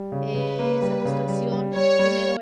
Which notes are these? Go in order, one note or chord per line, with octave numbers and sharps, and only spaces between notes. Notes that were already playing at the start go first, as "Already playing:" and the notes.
Already playing: G3
C#3
C#3 B4
A#3
G3
C#3
G3
G3
G3 C#5
G3